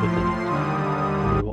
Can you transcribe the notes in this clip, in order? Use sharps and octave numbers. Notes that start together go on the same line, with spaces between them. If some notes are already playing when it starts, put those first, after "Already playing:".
Already playing: A2 F3 C6
D#2 D3 G3 D#6